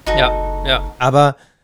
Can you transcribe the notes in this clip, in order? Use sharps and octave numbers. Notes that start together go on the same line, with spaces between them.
F#1 D#4 F#4 A4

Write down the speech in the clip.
ja, ja. Aber